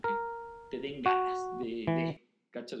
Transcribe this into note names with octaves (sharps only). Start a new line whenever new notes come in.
A#4
F#4
E3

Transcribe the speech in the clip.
que te den ganas de... de ¿Cachas?